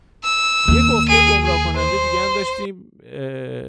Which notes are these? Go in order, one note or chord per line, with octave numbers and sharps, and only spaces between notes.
E6
D#2
G#4 D#7
G#4
C5